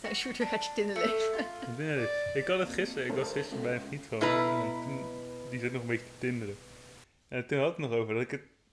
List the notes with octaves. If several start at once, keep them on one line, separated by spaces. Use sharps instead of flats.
F#4
D4
A3
F4
D5
F2 A#3
G1 G2 A3 A#4 C5 A5
C#2 A3
B2 E4 B4 A#5